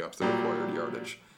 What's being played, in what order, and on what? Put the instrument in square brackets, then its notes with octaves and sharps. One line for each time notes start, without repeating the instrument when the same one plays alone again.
[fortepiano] A#2 F#3 G3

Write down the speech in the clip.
up the required yardage.